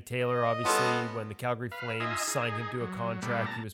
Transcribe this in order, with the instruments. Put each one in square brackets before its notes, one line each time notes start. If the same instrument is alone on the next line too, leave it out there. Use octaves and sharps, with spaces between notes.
[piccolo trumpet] D#5
[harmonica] G3 C#4 A5 [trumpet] B3 [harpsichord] F4 A4
[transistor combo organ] B4 F5
D#4 F4 D#5 E5 G#5
D#4 G#4
F#3
A#2 G3 A3 B3
A5 A#5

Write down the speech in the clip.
Taylor, obviously, when the Calgary Flames signed him to a contract, he was